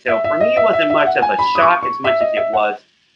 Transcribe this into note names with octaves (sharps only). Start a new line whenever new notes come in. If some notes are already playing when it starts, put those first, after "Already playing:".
E5
E5
D#5
E5
E5
E5
F#5
G#5
B5
D#6
C#6
C#6
E5
D#5
E5
F#5